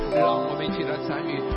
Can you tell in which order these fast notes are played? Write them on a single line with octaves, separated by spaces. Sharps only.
D5 F5 C6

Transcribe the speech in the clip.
让我们一起来参与，